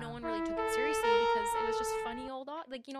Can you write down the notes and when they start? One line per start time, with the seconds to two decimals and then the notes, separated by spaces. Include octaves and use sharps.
0.23 E4
0.57 A4
1.03 A#4
1.54 A4